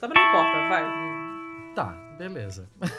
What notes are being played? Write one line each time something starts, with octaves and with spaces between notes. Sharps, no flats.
E4 A5 C#6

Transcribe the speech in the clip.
Também não importa, vai. Tá, beleza.